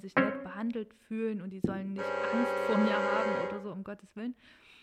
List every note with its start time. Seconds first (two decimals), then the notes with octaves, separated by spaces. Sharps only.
0.17 C4 C#4 C5 C#5
1.99 G2 G3 C#4 G#4 C5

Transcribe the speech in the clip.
sich nett behandelt fühlen und die sollen nicht Angst vor mir haben oder so, um Gottes Willen.